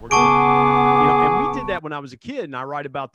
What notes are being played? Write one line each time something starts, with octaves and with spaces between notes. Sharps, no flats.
C#3 B3 G#4 F#5 A5 C#6 D6 D7